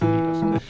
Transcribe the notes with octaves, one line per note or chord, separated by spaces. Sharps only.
A2 E3
E3 G#3